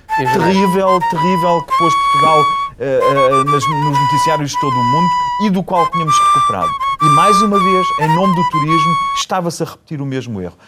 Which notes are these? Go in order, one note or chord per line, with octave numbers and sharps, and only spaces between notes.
A5
A5
A#5
B5
C6
A#5
B5
C6
C#6
C6
C#6
D6
D6
C#6
A#5
B5
B5
B5
C6
B5
C6
C#6
D6
D6
C#6
C6
C#6
D6
D6
C#6
A5
A#5
B5
C6
A#5
B5
C6
C#6